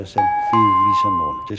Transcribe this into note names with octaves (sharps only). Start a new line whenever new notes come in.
G#5
C6